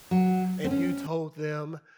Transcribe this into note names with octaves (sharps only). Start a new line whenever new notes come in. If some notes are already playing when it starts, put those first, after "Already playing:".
F#3
C4
C#4